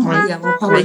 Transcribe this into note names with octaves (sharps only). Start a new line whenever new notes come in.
G#4
B4
B4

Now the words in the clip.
On parle